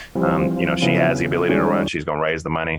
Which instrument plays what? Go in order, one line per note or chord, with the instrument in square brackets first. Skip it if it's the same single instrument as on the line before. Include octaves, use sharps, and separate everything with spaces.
[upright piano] E3 G3 C4 [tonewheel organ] F3
[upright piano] C#3 F#3 B3 E4
[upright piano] D#3 G#3 C#4 F#4 A4 [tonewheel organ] G3